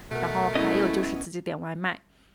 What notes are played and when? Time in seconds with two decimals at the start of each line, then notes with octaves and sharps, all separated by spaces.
0.11 B2 A3 A#4 F#5
0.55 G#3 B3 C#4 E4 D#5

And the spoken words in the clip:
然后还有就是自己点外卖，